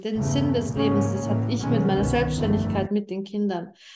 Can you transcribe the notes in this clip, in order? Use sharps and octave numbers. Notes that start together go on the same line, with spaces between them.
E2 G2 C#3 A3
G#2 C#3 F3 A#3 C#4
A2 E3 A#3
B2 D#3 F#3 G#3 B3 C#4
G1 C2 B2 D#3 B3 C#4
G1 F2 D3 D#3 A3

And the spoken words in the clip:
Den Sinn des Lebens, das hatte ich mit meiner Selbstständigkeit, mit den Kindern.